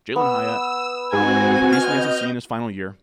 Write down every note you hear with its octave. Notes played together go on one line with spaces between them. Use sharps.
B3 E6
G#2 C4 F#4 G#5
D#5 F6 G6